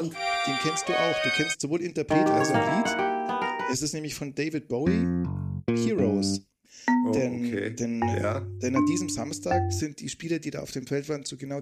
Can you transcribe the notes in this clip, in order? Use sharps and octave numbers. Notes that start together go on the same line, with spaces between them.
G4 F5 G5 D6 A#6 D7
C#5 D#5 F#5 C#6
D#6 G6 C#7
D#3
G4
C#5
A#3
E4
F#5
G4
B3
A#4
B4
F2
F#1
A#2
G2
B3
G2
D4
F#2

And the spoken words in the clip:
gespannt. Den kennst du auch. Du kennst sowohl Interpret als auch. Lied. Es ist nämlich von David Bowie, Heroes. Oh, denn, okay. denn, Ja. denn an diesem Samstag sind die Spieler, die da auf dem Feld waren, zu genau